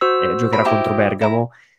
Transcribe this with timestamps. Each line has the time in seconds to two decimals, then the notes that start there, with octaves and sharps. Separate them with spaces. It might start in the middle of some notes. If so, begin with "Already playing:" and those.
0.01 F#4 C5 E6
0.53 A#4 B5
0.65 E4 G4 D#5
1.21 E4 A#5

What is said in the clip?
eh, giocherà contro Bergamo.